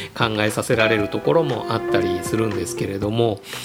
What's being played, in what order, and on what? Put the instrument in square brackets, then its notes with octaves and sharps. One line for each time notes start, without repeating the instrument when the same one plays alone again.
[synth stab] E4 E5 G#5
[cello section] F4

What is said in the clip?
考えさせられるところもあったりするんですけれども